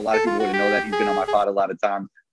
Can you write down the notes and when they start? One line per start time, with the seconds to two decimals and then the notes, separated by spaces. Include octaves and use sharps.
0.14 A4
0.27 F4
0.40 F#4
0.53 G4
0.93 G#4
1.28 G#4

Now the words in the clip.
A lot of people wouldn't know that. He's been on my pod a lot of times.